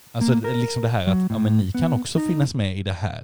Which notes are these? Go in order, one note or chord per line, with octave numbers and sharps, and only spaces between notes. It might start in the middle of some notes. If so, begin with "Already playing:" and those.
A#3
A#4
F#3
A2
B3
D#4